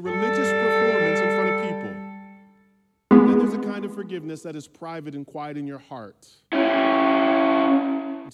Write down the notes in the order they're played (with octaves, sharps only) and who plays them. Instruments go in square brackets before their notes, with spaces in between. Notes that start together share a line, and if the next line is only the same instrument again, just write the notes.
[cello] G3 A4
[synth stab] G#3 B3
[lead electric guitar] C#4 E4